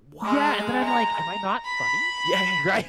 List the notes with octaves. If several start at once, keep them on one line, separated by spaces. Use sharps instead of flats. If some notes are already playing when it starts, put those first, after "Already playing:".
G#3
A#5
B5